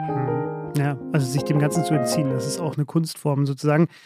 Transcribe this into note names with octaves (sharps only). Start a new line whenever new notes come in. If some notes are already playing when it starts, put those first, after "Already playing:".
Already playing: D#3 G5
D4 G#4
D4 A#4
D4 A#4
F4
F4
C4
F4
G#3 C5
G#3 C5
F4 F5
A#2 D#5
C4 C5
G3 A#4
G3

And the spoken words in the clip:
Hm. Ja, also sich dem Ganzen zu entziehen, das ist auch eine Kunstform sozusagen.